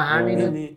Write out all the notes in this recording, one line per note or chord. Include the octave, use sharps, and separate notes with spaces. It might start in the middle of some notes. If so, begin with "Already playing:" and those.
A#2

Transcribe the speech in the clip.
همین